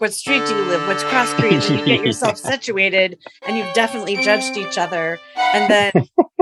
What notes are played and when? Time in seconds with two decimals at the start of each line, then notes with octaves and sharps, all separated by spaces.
0.27 D3 A4 E6
3.42 C#5 G5
4.14 C4 D7
4.57 D5
5.36 D#4 F5 F#5 B5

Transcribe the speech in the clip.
What street do you live? Which cross street? And you get yourself situated, and you've definitely judged each other. And then,